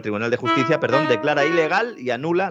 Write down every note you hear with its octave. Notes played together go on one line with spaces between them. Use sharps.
E4
D#4
F#4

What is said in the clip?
Tribunal de Justicia, perdón, declara ilegal y anula